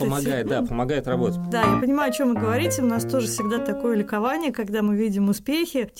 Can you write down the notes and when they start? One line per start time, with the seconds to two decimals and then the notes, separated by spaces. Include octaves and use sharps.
1.11 F3
1.63 A#1 D6
2.01 D#5
2.36 G#2
2.65 C5
2.96 A#2
3.38 C#6
3.57 C#4
4.26 G5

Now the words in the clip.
Помогает, да, помогает работать. Да, я понимаю, о чем вы говорите. У нас тоже всегда такое ликование, когда мы видим успехи.